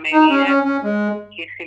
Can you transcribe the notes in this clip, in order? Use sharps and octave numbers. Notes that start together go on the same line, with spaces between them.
D#4
C#4
C#4
C#4
G#3